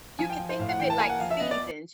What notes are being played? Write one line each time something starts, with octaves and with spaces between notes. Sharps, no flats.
F3 G#5
G5
F3
C5
A2 F5
F#5
E3 G5
A5
A#3 G#5
F#5
F3 F5
E5
B3 D#5
D5